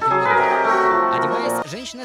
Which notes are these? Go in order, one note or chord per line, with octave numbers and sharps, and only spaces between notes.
A4
F#3 G#4
B4
A#4
C3
G4
A3
F#4
F3
A#3
A#2